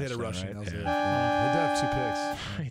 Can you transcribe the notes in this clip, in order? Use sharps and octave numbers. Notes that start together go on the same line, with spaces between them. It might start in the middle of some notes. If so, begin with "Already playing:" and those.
D4 G5 G#5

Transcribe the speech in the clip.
had touchdown. a rushing. right? That was it. Yeah. He did have two picks. Oh, he